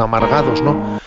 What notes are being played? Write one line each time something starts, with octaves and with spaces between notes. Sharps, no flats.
G#2 A#3 A#4
D#3
G#2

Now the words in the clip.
amargados, ¿no?